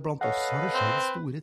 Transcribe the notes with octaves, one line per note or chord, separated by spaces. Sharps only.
A4 B4 C#5 D#5 F5 F#5
C4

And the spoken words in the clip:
blant oss har det skjedd store